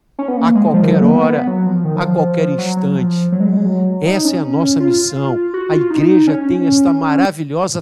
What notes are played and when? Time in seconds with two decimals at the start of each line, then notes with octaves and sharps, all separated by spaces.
0.19 C#4
0.28 B3
0.37 A#3
0.55 G#3
0.74 F3
0.83 D#3
0.92 F#3
1.01 A#3
1.10 B3
1.30 B3
1.47 F#3
1.66 F3
1.85 D#3
1.96 F#3
2.03 F3
2.58 F#3
2.77 F#3
2.95 F3
3.32 F#3
3.40 G#3
3.49 F#3
3.57 G#3
3.65 F#3
4.07 D#4
4.25 C#4
4.80 F4
5.54 F#4
5.72 F4
5.90 D#4
6.27 C#4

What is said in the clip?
a qualquer hora, a qualquer instante. Essa é a nossa missão. A igreja tem esta maravilhosa